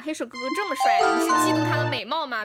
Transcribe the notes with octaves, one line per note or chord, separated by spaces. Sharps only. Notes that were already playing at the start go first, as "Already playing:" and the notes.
C6
F5 G5
E4 G4 A4 F#5 D#6 F6
A#2 D#4 A5 C6 F#6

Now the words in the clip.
黑手哥哥这么帅，你是嫉妒他的美貌吗？